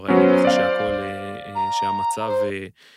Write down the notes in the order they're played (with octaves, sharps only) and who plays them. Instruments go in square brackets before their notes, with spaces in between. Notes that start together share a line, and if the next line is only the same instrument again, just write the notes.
[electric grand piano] F#3 B3 C#4 [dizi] C5
[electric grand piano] D5 F5
[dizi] A#5
C5